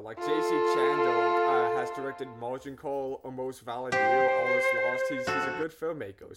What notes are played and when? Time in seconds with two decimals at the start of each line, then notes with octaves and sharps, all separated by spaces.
0.19 F4 A4
3.92 G4 C5
5.27 F#4 A4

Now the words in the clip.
Like J.C. Chandor uh, has directed Margin Call, A Most Violent Year, All Is Lost. He's he's a good filmmaker.